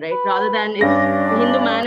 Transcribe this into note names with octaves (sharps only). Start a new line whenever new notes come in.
B4
G2 C#4 D4 A#6